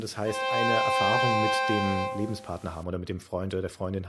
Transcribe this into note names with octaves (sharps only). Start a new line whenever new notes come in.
C5 G5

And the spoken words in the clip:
Das heißt, eine Erfahrung mit dem Lebenspartner haben oder mit dem Freund oder der Freundin